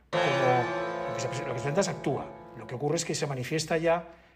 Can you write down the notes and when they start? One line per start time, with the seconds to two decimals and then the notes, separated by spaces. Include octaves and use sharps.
0.13 A2 E3 F3